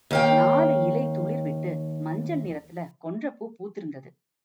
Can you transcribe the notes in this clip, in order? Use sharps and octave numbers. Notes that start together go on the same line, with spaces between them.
D#2 F5 G5